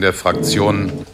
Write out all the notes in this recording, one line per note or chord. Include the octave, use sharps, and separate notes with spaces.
F#1 E2 D3 A3 E4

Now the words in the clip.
der Fraktionen